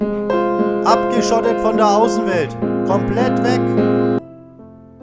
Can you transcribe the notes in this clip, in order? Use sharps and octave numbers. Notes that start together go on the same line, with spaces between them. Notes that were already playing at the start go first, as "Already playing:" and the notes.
G#3
F4 C5
G#3
F4 C5
G#3
F4 C5
G#3
F4 C5
A#2
G#3 C4 F4
A#2
G#3 C4 F4
A#2
G#3 C4 F4